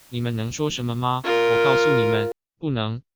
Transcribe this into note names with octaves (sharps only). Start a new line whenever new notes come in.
F4 A#4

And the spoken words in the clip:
你们能说什么吗？我告诉你们，不能。